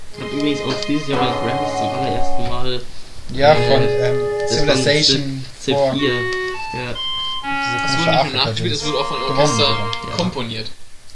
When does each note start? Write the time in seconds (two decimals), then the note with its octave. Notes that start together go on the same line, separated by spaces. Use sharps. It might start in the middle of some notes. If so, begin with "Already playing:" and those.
0.12 G#3 D#5 C6
1.13 G#2 D3 B3 C#4 F#5
3.52 B2 G#4 D5
5.98 F#4
6.53 A5
6.95 C6
7.43 C#4
8.79 A#3 C6